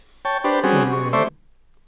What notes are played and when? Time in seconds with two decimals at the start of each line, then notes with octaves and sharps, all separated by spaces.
0.25 C#5 G5 A5
0.44 D4 G4 B4 C5
0.64 G3 C4 C#4 F#4 G#4
0.93 C#6
1.13 A3 C5 D5 E5 C6 C#6